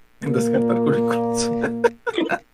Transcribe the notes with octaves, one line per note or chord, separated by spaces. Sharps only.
A#2 A#3